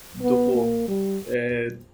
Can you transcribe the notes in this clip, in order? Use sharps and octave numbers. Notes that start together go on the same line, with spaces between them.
B3
A#3
G3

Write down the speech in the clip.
Então, pô, é,